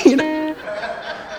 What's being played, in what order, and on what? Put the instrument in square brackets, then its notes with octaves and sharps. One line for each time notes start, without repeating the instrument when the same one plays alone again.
[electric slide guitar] D#4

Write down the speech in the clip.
You know?